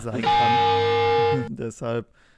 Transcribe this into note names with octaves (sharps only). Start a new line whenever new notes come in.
A#4 G#5